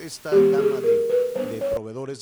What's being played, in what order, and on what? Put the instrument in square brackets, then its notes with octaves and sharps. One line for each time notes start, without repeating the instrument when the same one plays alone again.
[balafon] E3 G#3 B3 G4
G#4
A#4
B4
G3 B3 D4 C5
C#5